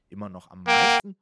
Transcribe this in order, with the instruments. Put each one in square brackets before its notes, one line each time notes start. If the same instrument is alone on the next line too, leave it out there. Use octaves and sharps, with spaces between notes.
[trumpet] A#3 [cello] F#5 G5